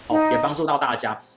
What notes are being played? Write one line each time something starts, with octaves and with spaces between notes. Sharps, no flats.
D#4